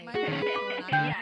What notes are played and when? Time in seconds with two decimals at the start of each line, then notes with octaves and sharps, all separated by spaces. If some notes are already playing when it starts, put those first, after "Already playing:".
0.15 F#4 G#4
0.28 D#3 C#4
0.42 G#4 B4
0.56 D6
0.93 D3 G5 G6